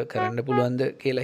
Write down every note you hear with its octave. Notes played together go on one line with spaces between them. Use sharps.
F#4
G#4